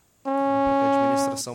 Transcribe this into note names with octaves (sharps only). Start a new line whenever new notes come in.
C#4